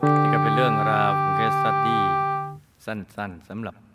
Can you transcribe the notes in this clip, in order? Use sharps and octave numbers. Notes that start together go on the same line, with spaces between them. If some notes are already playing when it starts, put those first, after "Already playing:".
D3 G4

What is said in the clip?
นี่ก็เป็นเรื่องราวของเคสสตดี้สั้นๆสำหรับ